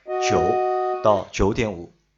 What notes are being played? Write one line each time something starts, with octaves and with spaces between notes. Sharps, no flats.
F#4 D#5